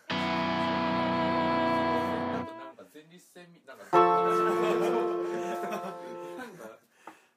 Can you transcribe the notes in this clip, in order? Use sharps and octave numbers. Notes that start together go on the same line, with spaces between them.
F#2 B3 E4
F3 A4 C#6 E6